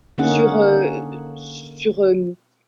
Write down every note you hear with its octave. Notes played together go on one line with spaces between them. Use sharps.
D3 A#3 C#4 D#4 G#4 F#5